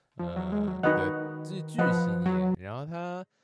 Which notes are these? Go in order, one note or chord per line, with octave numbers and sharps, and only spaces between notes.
F3
F#3
G#3
F#3
D#3 D#4 F#4 B4 D#5 F#5
F3 B4 D#5 F#5
F#3